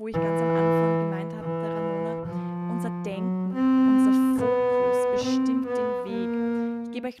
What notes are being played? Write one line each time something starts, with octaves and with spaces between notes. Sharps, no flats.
E3
E3
F3
F#3
C4
B3
C4
B3
A#3